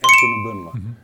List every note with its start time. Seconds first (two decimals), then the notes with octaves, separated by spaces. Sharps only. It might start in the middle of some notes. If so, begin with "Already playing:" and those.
0.04 C6
0.09 C#7
0.14 E7
0.18 D7